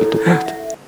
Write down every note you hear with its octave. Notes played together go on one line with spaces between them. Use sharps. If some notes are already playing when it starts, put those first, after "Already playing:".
Already playing: E4 A4 C#5
F#5
E5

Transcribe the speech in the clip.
helt opplagt.